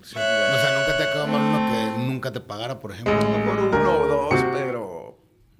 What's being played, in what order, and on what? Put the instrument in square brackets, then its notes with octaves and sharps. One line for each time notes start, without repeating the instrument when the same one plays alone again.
[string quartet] C#5 E5 F#6
A3 C4
[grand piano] A1 G#3
[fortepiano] D2 [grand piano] A#4
[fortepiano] C3 C4 F#4 [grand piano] C#7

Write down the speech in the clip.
o sea, nunca te ha quedado mal uno que nunca te pagara, por ejemplo. A lo mejor uno o dos, pero